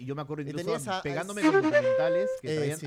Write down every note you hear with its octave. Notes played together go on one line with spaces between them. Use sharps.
D#4
G4
D#4
D5
C5